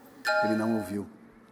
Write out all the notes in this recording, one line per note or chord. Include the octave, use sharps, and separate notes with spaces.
D#5 G#5 F6 G6 A6